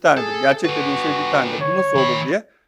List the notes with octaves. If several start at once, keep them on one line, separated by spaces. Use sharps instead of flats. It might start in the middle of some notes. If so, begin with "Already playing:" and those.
G#4 A4
D3 F#4 B4
C#5
D#3 B5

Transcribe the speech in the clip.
tanedir, gerçek dediğin şey bir tanedir. Bu nasıl olur diye